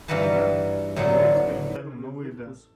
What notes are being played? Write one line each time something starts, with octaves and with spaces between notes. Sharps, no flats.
G2 E3 D#4 F#4 B4 A5
A2 D3 F#3 B3